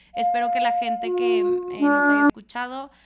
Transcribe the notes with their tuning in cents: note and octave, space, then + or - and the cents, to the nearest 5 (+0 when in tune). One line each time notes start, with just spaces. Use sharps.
F5 +20
F4 +45
D4 -35